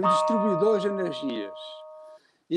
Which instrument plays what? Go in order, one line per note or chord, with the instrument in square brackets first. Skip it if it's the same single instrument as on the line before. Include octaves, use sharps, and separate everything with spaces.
[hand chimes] D#5 A#5 C#6 D#6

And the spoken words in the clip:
um distribuidor de energias. E